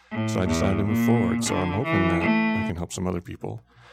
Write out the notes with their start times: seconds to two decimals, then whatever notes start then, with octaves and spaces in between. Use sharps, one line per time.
0.11 A2
0.46 E2
0.87 A#2
1.47 D3
1.83 E3
2.21 A3